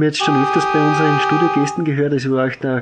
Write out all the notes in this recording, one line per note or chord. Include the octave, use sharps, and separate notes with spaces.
G4 G#5 D#6